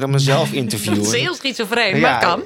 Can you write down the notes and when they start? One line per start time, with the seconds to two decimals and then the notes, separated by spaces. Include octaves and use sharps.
0.09 C#3
0.35 G#3
0.85 E3